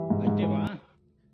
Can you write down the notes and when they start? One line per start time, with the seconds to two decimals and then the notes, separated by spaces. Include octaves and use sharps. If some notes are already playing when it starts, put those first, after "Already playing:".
Already playing: E3 G3 E5
0.10 G#2
0.27 G#2
0.43 E3